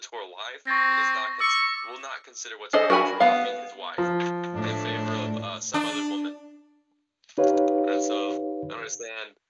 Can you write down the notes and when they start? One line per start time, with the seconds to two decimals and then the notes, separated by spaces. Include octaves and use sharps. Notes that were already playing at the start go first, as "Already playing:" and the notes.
0.67 C4 C#6 A6 A#6
1.40 C#6 D6 E6 A6
2.73 G#4 A4 C5 D#5
2.90 F#4 A#4 G5 G#5 B5
3.20 B3 F5
3.98 F3
4.55 A2 D4
5.74 D4
7.38 D#4 G4 B4 C#5 F5